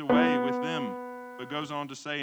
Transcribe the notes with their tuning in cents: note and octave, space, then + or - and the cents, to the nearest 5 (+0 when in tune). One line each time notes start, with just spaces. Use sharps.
B3 +5